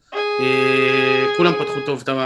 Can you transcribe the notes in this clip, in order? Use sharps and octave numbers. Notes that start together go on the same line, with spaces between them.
G#4 G#5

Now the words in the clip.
אה, כולם פתחו טוב